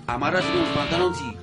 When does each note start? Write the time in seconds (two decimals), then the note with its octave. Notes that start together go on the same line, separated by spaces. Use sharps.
0.23 C2
0.40 C#3 E4 A4 D5
0.94 A#4